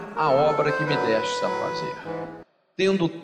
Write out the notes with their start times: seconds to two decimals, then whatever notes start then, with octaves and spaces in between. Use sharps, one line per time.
0.16 A#4
0.28 E2 C#3 F3 A4
0.47 A4
0.67 C5
0.86 F#2 D3 F#3 B4
1.44 A2 F#3
2.03 G#2 E3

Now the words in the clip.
a obra que me deste a fazer, tendo